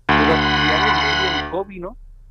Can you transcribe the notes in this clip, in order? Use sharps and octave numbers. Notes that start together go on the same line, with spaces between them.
D2 F#5 B5 C6